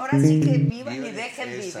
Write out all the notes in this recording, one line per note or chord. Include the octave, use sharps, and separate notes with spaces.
C#3
D#3
C#3